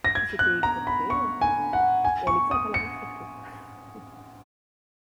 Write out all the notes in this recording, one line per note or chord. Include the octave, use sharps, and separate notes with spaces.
A#6
G#6
F#6
A#5
B5
C#6
G#5
F#5
G#5
C#6
D#6
C#7